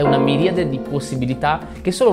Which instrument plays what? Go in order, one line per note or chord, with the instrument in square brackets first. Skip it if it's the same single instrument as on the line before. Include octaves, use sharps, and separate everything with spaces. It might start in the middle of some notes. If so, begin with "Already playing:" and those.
[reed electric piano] A3 A#3 E4 F#4 C5 F5